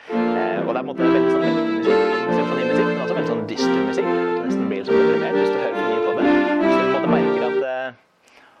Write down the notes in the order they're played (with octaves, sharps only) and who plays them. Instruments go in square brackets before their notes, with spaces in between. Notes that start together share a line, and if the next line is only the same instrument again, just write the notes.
[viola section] F3 A#3 D4 F4 A4
E3 G3 C4
F3 C4 E4 G4
E3 A#3 D4 E4
G3 A#3 D4 F4 A4
F3 A#3 D4 A4 C5
F3 A#3 D4
E3 A#3 D4
F3 C4 G4 A#4
F3 C4 F4 A4
G3 C4
E3 A#3 D4 G4 A#4
G3 D4 G4 A#4
G3 D4 F4 A4
G3 C4 D4 F4
G3 C4 E4 G4
D3 F3 A#3 D4 G4 A#4